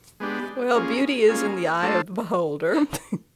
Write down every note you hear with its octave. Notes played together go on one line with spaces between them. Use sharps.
G#3 B3 D4 G4
A#3 C#4 F4 G#4
A#3 C#4 F4 G#4
A3 D4 F4 A4 C5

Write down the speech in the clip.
Well, beauty is in the eye of the beholder.